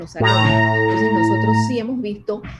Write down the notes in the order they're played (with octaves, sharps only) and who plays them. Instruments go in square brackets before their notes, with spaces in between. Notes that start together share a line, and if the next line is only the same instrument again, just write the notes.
[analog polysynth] A2 A#5